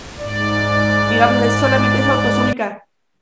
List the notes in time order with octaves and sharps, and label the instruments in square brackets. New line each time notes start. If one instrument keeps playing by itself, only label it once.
[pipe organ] G#2 D5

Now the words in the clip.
digamos, es solamente es autosómica